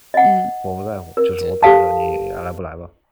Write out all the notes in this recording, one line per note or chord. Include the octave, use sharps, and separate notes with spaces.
D#5 F#5
A#4
G4 A4 F5 A5